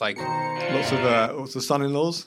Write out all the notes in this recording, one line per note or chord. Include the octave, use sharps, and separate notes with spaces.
B2 D#3 C5 A#5 C#7
E3 D4 F4
A#1 E5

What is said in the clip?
Like, Lots of uh, lots of son-in-laws.